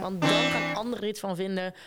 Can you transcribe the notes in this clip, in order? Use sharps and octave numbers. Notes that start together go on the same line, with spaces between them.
E3 C4 D4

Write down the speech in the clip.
Want dan gaan anderen er iets van vinden.